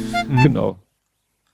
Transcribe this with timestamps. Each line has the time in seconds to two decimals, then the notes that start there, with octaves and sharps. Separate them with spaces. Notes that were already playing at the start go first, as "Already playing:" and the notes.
Already playing: B2 A3 E4
0.13 F5
0.37 A5